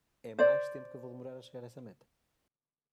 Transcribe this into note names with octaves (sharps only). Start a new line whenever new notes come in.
C5 D5